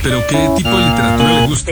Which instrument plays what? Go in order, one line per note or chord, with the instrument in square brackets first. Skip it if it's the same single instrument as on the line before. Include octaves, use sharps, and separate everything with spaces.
[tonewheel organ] D5
C#4 E4
[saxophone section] A#2 [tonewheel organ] F6
[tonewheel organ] F5
A#3 G#5 F#6